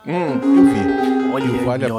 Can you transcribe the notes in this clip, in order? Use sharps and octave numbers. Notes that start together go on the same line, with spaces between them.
C5
C4 A#4
C#4 G#4
G4
G#4
G4
G4
C4 G#4
G#4
A#4